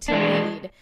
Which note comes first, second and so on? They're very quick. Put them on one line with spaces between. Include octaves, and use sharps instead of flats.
D4 E3 G#3